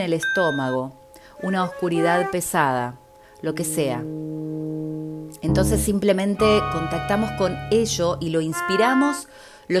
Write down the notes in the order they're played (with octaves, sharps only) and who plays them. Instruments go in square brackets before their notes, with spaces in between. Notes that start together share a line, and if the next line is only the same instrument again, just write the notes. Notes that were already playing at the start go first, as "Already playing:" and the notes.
[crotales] G6
[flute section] D5
C5
C#5
G4
[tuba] D#3
[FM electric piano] C#2 [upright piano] G#2
[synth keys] C2 G2 [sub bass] C#3 [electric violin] D#5 F#5 [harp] C#6 D#6
[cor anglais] F4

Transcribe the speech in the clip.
el estómago, una oscuridad pesada, lo que sea. Entonces simplemente contactamos con ello y lo inspiramos, lo